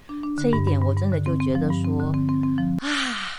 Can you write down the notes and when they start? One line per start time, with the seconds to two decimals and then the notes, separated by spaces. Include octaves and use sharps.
0.09 D4
0.23 D4
0.38 D3
0.53 G2
0.68 G2
0.82 G2
0.97 G2
1.12 D3
1.26 C4
1.40 C4
1.55 F3
1.70 G2
1.84 C4
2.00 D3
2.14 C4
2.29 C4
2.43 C4
2.58 F3